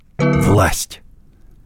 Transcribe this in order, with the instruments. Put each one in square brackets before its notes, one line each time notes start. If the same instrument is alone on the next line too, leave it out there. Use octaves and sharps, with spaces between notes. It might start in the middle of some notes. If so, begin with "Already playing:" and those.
[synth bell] D3 F#3 B3 E4 B4
A#4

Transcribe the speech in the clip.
власть.